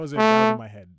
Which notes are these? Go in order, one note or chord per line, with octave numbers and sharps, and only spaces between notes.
A3